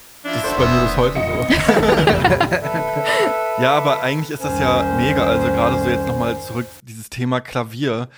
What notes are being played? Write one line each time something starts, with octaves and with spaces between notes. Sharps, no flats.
F3 D4 E4
G1 D4 E4 F#4 A4 C5
E1 E3 A#3 B3 D4 E5 D#6
F#1 F2 D#3 D#5 C#7
D#3 C4
A#1 D#2 A4
E2 G#2 B2 F3 G3
A4 B4 E5
C2 F2 G#2 D#3 C#4 C5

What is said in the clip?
Das ist bei mir bis heute so. ja, aber eigentlich ist das ja mega. Also gerade so jetzt nochmal zurück, dieses Thema Klavier.